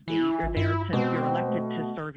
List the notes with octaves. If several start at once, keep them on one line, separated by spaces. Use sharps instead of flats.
E3 E4
A1 F4
G2 E4
B2 G#3 C4 B4
A3